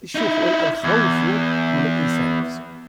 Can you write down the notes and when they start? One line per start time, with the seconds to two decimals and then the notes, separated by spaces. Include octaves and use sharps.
0.15 D#4 E4
0.84 E2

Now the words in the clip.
شوف الخوف من الإنسان نفسه.